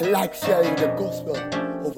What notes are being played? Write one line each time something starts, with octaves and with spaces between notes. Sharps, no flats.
B3 B4 D#5 E5
D3 F3 A3 D4 D#4
C#3 G3 C#4 G#4 A4 B4
F2 B2 B3 D4 D#4
D4 G4 F#5
F3 A3 C#4 G4